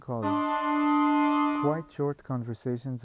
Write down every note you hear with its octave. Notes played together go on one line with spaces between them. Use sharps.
D4 D#5 C6